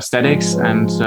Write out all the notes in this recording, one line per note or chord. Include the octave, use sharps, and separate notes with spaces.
G#2 F3 G#3 C4 D4
B3 C#4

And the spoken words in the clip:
statics. And